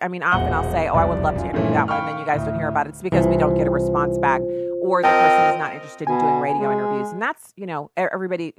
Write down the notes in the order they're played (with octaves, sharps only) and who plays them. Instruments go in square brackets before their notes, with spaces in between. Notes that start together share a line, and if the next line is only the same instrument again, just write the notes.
[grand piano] E1 A#1 F#5 G7
E1 C2 F2 D5
F#2 F4
G2 A#2 E3 F3 A3 C#4
F5 G5 B5 C#6 F6
D2 A2
[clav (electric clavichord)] C2 E3 [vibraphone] F4 C5
[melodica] C4 A#4 D#5 [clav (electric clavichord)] G5 A5
[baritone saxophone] B2 [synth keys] G#5
[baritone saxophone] G#3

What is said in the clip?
I mean, often I'll say, "Oh, I would love to interview that one," and then you guys don't hear about it. It's because we don't get a response back, or the person is not interested in doing radio interviews, and that's you know everybody